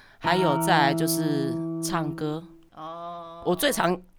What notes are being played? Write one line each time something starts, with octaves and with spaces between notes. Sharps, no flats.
E3 A#5 F6